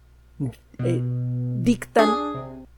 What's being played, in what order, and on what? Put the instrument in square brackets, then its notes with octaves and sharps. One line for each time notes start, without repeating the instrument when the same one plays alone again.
[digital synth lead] B2
[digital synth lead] D4 [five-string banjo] G#4
[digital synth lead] C3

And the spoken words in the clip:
eh, dictan